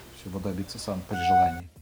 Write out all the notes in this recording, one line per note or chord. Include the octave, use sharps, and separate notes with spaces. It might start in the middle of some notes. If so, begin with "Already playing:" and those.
F#5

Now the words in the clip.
всего добиться сам при желании.